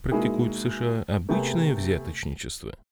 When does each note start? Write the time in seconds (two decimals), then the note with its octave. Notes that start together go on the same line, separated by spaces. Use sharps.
0.12 B2 G#3 A#3 D#4 E4 G#4
1.29 C3 A3 B3 G#4 A#4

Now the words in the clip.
практикуют в США обычное взяточничество.